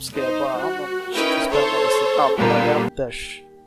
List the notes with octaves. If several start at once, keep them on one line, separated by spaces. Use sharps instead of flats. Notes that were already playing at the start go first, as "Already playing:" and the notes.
D#4 C5
F#4
C#4 D#4 E4 A#4 B4 G5
A4 C5 C#5
A#2 D3 G3 A#3 B3